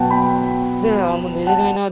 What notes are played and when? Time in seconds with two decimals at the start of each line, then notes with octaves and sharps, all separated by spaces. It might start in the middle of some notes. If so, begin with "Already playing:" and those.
Already playing: B2 F#3 B3 F#5 G5 A5
0.10 G5 B5
1.47 F#5 A5